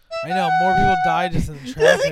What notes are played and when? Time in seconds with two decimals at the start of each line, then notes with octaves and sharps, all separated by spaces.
0.11 E5
0.29 F#5
0.39 G5
0.48 F#5